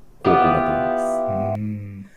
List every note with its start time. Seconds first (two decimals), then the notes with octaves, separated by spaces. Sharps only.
0.25 B3 E4 F4 G4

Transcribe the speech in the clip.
高校だと思います。うん。